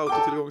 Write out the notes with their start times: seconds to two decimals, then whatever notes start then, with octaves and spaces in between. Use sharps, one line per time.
0.07 D6
0.09 G5
0.12 A4